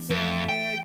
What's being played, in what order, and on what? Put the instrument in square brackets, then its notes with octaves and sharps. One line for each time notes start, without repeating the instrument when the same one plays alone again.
[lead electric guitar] F2
G5